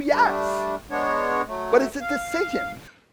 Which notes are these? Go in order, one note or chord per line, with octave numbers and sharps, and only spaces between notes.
G3 A3 D4
G#3 B3 D4 C#5
F#3 A3
F5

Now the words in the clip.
Yes. But it's a decision.